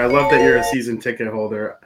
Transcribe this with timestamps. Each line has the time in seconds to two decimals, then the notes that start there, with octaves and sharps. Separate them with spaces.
0.10 C#5
0.20 A5
0.30 A#4
0.39 F5